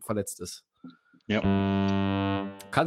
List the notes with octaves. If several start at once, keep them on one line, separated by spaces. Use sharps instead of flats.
G2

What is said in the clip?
verletzt ist. Ja. Kann